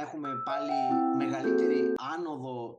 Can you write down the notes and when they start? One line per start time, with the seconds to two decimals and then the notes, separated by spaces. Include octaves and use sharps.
0.25 E6
0.50 E5
0.69 F#5 G5
0.89 C4 E4 E6
1.44 A#3 C4 F#4 G#4 A4 G6